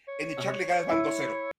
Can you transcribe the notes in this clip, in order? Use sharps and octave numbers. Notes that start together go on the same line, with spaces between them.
C#5
E4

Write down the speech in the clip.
en echarle ganas van 2-0.